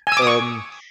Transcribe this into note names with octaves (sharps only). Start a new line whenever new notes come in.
G#5
E6
D6
D#6
C#6